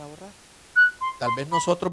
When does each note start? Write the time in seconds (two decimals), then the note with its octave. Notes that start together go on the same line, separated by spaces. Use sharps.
0.76 F#6
1.01 C6
1.26 C6
1.52 B5